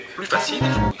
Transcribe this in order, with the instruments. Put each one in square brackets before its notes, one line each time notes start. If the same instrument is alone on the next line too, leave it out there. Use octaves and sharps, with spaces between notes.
[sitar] B2 G3 G#3
D4 G#4
[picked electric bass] C3 [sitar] A#3 C#4 D#4
[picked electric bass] A#1 G#2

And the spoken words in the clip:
plus facile, il faut, il